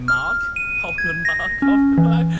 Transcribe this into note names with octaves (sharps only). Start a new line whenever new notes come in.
F6
D#7
G#6
A#6
C#4
E3